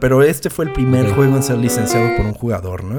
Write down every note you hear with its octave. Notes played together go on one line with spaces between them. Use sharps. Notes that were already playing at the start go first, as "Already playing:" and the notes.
G4
C#3
D3 F#3 B3
F4 A#4